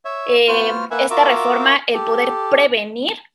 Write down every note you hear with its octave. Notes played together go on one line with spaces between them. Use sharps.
C#5 E5
B3 F4 F#4 C5 F6
A#3 B4 E5 F#5 G#5
F4 F#4 A#4 E5 D6
G4 A4